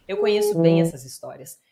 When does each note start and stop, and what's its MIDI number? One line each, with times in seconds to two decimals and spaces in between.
0.15 0.53 68
0.55 0.86 52